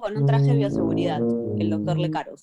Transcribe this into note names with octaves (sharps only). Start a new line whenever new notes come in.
C#3
A1
A#2
G#2
D#3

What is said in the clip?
con un traje de bioseguridad el doctor Lecaros,